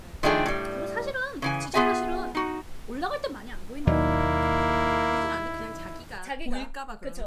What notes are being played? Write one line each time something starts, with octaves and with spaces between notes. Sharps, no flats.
D#3 F3 A3 D4 G#4 G5
A2 G3
C#3 E3 G#5
B3 F4 G#4 E5 G#5
D#4 F#4
D#2 B2 F#3 A#3 D#4 E4 D5 D#5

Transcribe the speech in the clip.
네. 그리고 사실은 진짜 사실은 올라갈 때 많이 안 보인대요. 아 맞아 보이진 않는데 그냥 자기가, 자기가 보일까봐 그런 그쵸?